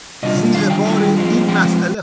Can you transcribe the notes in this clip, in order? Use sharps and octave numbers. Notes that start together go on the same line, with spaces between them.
B2 G3 D4 F4 D#5
D#3 G3 D4 F4 F5
G5
D#3 G3 D4 F4 G5
F3 G#3 C4 F4
F3 G#3 C4 F4 G5